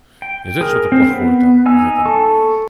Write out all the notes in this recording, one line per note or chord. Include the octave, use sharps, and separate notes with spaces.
G5
G#4 A#4
C4
B3
D#4 G#5 E6
A4 A5 C#6